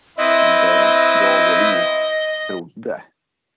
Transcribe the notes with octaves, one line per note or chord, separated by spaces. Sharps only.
C4 E4 B4 D#5